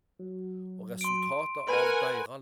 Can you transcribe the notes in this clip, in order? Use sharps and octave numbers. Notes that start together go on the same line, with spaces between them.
F#3
C6 D7
A#4 B4 F#5 G#5 B5